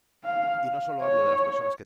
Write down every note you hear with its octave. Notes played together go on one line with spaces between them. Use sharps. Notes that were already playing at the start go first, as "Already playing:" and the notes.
F5
C#5